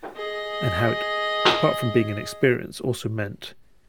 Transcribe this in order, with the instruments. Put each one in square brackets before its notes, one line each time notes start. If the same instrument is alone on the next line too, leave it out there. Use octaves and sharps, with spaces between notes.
[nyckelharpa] G#4 D#5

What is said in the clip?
and how it, apart from being an experience, also meant